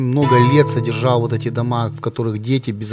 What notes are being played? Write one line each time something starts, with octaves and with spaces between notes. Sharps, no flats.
A2 D3 E4 A4 B4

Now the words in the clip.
много лет содержал вот эти дома, в которых дети без